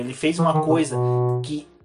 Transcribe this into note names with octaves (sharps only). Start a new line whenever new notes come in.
E3
D#3
C3
B2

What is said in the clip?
Ele fez uma coisa que